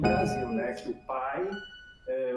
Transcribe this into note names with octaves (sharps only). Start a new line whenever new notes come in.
G#1 D#2 B2 G#3 F#5 D#7
F#6